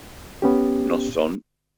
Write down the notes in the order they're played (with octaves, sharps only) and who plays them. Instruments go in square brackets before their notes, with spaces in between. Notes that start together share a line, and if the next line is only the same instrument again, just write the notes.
[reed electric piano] B3 C#4 G4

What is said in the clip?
No son